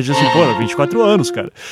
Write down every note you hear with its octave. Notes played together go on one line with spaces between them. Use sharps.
A4 C5 A5 A#5 C#6
F4